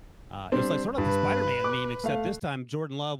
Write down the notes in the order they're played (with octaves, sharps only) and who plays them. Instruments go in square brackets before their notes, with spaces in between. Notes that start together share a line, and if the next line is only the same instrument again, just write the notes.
[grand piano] G3 C4 D4
[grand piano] G2 [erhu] B4
[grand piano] D6 F#6
A3 F5